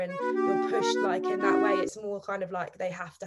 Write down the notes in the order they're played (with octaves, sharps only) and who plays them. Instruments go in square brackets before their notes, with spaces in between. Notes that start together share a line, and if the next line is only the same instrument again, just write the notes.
[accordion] C#5
[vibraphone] A#3 D4 F#4 [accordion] B4
[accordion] G4
G4
A#4
B4
F#4
[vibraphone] C#4 E4 G4 [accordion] F#4